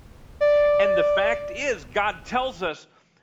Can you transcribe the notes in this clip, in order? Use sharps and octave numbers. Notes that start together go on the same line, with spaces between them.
D5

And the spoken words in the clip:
And the fact is, God tells us,